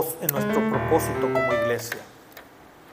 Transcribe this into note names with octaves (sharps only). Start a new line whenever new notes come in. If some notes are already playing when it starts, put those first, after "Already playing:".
G#3
A3
D#1
C3
E5
D5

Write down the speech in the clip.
en nuestro propósito como iglesia.